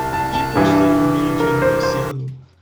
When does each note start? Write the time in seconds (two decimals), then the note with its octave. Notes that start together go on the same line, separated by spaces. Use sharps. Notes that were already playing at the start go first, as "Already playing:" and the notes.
Already playing: C2 A5
0.13 A5
0.34 A5
0.56 G2 E3 G3
1.40 A#4
1.62 C5
1.83 C5